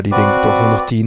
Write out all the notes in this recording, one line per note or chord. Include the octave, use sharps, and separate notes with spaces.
C4 F#4 B4 D5 D6